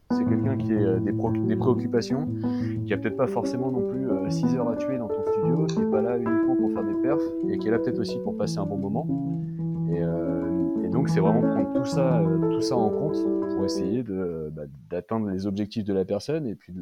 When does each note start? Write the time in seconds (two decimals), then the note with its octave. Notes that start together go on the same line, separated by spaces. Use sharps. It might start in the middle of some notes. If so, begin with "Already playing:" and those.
0.10 B3
0.26 A2
0.44 A2
0.59 A2
0.76 A2
0.93 A2
1.09 A2
1.26 A2
1.43 F#3
1.60 A2
1.76 B3
1.93 G3
2.10 B3
2.26 A2
2.44 B3
2.60 A2
2.76 A2
2.93 C#4
3.10 G4
3.26 G3
3.43 C#4
3.59 G4
3.76 G3
3.93 G3
4.10 C#4
4.26 E3
4.43 B3
4.59 D4
4.76 D4
4.93 D4
5.09 A4
5.27 A4
5.43 E3
5.59 G4
5.77 A3
5.92 G4
6.09 G4
6.26 E4
6.43 E4
6.59 A3
6.76 E4
6.93 E4
7.10 B4
7.26 E4
7.43 F#3
7.59 E4
7.76 B4
7.92 F#3
8.08 B4
8.25 A3
8.42 E3
8.59 D4
8.76 C#3
8.92 E3
9.09 C#3
9.25 E3
9.42 E3
9.59 E3
9.75 E3
9.92 E3
10.09 E4
10.26 C#4
10.42 E4
10.59 C#4
10.76 A3
10.92 E3
11.09 E3
11.25 A3
11.42 C#4
11.59 C#4
11.75 C#4
11.92 E3
12.09 E3
12.25 E4
12.42 A4
12.59 A4
12.76 G3
12.92 A4
13.09 E4
13.25 G3
13.42 E4
13.59 B4
13.75 G3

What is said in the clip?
C'est quelqu'un qui a euh, des, préoccupations, qui a peut-être pas forcément non plus 6 heures à tuer dans ton studio, qui est pas là uniquement pour faire des perfs et qui est là peut-être aussi pour passer un bon moment. Et, donc, c'est vraiment prendre tout ça en compte pour essayer de, bah, d'atteindre les objectifs de la personne et puis de